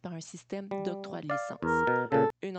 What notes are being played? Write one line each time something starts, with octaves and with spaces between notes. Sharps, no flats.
G3
D5 F5
E2 A#4
B2
A#2 C#3 A4